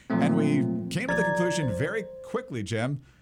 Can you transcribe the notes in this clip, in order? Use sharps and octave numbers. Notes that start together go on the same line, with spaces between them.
A#2 F3 F#3 A3 C4
B1 F3 D5 A#5 G#6 A6
C5